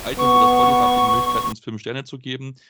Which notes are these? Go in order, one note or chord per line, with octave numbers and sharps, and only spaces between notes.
B3 C#6